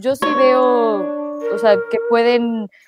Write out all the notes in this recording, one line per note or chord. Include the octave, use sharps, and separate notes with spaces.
D4 C#5
A#4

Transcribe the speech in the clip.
Yo sí veo, o sea, que pueden,